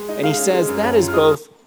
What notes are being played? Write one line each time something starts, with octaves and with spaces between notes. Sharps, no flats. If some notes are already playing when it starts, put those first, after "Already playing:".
Already playing: G#3
D#4
G#3 F5 F6
C#4
G#3
F#2
C#4
F4
F6
G#3 D#5 D#6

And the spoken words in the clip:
And he says that is both